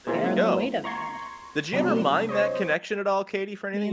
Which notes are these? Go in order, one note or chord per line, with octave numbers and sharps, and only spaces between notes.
G#3 A#3 C4 E4 F4
A#5 C6 C#6 G#6
C3 F#3 G3 B3 D4
C5 C#5 D#5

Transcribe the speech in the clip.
There you Bear the go. weight of that. Did you ever Me- mind that connection at all, Katie, for anything?